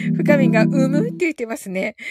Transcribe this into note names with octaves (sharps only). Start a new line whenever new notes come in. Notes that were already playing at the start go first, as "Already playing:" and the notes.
Already playing: E3 G3 A#3
E3 G3 A#3 E4